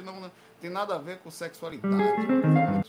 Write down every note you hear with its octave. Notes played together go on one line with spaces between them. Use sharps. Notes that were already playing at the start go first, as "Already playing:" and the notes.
G3
G#4
A3
C4
D#3
F5
G2